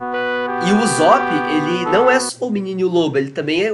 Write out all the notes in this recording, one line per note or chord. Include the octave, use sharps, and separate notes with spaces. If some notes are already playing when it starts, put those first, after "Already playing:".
Already playing: B3 F#4
B4
G4
A4